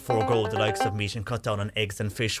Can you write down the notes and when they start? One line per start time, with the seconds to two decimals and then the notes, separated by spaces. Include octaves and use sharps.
0.10 C4
0.21 C4
0.32 F#3
0.45 A3
0.56 G3
0.68 G3
0.80 C4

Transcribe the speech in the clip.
forego the likes of meat and cut down on eggs and fish.